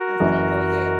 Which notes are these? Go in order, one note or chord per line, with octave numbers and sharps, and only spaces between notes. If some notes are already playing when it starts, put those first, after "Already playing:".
Already playing: F#4 A#4
F#1 F#2 E3